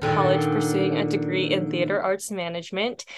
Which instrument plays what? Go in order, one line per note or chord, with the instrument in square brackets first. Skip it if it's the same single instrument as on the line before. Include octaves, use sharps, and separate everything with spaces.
[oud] A#2 D3 D#3